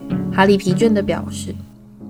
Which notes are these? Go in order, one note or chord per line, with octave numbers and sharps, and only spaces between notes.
E1 A#1 D3 F#3
D3 F#3 G3
F#1 G#3 D4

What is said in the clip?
哈利疲倦地表示